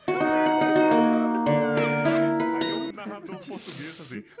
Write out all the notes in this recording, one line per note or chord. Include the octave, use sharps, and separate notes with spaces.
F#4
D#4
F#5
D#4
F#4
A#3
D3
A#4
E4
B4
A#5